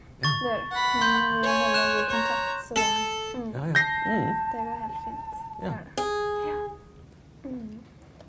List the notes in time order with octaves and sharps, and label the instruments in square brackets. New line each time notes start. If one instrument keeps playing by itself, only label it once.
[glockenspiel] C#6 A6
[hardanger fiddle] F#5 B5
[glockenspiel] C6 G6 F#7
[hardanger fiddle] C#5 G#5
[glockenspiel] F#6 E7
[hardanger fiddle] C#5 A#5
[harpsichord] A4
[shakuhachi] A5 [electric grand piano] G6 A#6 C7
[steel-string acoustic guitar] G#4